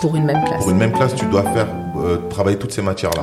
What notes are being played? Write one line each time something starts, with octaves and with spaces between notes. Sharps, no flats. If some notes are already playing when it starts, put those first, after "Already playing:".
Already playing: A5
D#3
G5
B3 G#5
F#3
F#3 A5
A3
F2 G5
F2
A#3